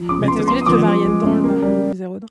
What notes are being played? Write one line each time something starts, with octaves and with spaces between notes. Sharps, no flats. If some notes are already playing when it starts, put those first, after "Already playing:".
Already playing: F3
C#3 D6
B3 C6
B3 C6
D#6
F3 D6
G#3
G#3
C#3
A#3
G3